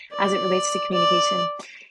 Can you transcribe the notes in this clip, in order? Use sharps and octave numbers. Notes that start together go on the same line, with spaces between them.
D5
D5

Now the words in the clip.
as it relates to communication.